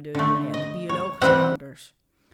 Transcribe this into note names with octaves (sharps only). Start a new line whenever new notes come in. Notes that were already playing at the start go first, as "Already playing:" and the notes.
D3 A3
D#5
C#5
E3 G3 C4 F#5